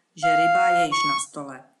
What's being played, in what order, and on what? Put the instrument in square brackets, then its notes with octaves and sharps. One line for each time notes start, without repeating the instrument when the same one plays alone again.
[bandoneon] F5
C#6